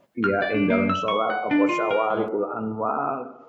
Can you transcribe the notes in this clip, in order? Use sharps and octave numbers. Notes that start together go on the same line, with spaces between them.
F6
D5
D4
A#3
E6
C#6
F#5
D4
F4
A#4
G#3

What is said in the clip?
fiha ing dalam salat apa syawarikul anwar.